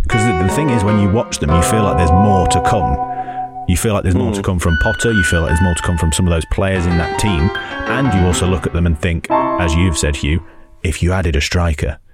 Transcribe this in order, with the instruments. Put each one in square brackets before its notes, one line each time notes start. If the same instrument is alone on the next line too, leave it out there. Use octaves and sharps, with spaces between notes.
[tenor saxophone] F#4
[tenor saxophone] C#3 [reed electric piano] G#3 A#5
[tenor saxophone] B3
F3
[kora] C3 C4 [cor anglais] B4 [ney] F#5
[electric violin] F#6
F#6
A5
[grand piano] F1
G4
G4
A#5
F4
G4
G6
C#4
A2
E2
F#4
C3
[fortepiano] E4 D#5 A5 A#5 C6 C#6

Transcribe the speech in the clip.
Because the, the thing is, when you watch them, you feel like there's more to come. You feel like there's more mm. to hmm. come from Potter. You feel like there's more to come from some of those players in that team. And you also look at them and think, as you've said, Hugh, if you added a striker,